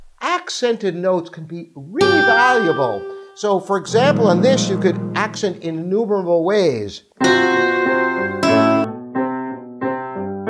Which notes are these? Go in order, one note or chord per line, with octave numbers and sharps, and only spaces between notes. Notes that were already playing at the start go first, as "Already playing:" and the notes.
G4
A#2 D#3 F3 G3 G#3
F4 F#4 C5
C#4 E4